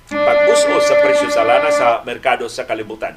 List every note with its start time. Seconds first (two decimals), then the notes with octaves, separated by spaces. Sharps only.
0.13 D4
0.65 D4
1.19 D4